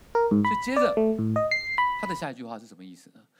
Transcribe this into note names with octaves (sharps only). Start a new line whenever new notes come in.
A#4
G#2
B5
D5
A3
A2
D#5
C7
B5